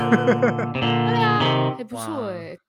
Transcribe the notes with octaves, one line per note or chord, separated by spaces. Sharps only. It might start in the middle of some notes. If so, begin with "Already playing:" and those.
Already playing: A#2 D3
C3
A#2 D3
C3 D#3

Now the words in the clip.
对啊，还不错哎。